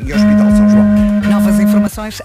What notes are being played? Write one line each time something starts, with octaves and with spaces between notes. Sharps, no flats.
G#3
G#3